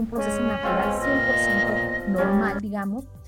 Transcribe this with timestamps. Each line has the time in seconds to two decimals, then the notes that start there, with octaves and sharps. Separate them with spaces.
0.16 G#3 C#4
0.63 B2 G#3 C4 F4
1.01 A#2 D#5
2.18 G3 C#4 D5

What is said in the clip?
un proceso natural 100% normal, digamos,